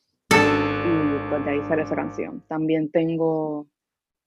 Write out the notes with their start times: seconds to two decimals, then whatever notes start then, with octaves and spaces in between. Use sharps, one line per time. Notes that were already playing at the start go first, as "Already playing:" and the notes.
0.31 G#1 D4 A4